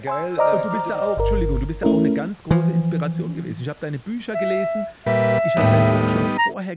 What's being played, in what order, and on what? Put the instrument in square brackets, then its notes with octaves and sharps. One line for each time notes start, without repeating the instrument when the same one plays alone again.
[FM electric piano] G#5 C6 E6
C5 D5 D#5 A#5 D6 F6
G1 A#4
A3 C#4 E4 A#4
[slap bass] E3 F3
[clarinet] E5
[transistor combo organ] A#2 G3 B4 [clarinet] E5
[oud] D#2 A2 [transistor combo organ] G3 B3 D#4
[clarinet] A#5